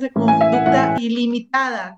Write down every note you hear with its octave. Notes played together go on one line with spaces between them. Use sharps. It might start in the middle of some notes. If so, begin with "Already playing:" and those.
A2 E3 A3 C#4
G#5
E5
F#5
A2 E3 A3 C#4 F#5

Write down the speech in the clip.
de conducta ilimitada,